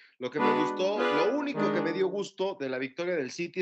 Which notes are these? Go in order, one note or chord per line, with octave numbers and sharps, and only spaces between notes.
G#3 B3 D4 F#4 B4
B3 F4 G#4 B4 D5
D#3 G#3 D4 G#4